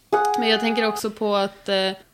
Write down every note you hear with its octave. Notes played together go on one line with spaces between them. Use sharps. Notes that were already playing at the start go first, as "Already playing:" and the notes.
G#4 F#5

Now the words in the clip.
Men jag tänker också på att eh,